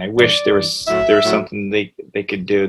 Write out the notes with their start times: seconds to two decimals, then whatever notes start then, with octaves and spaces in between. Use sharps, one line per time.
0.17 G2 E3 D5
0.52 G2 E3
0.87 A2 F#3 E5
1.24 A2 F#3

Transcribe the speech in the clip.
I wish there was there was something they they could do.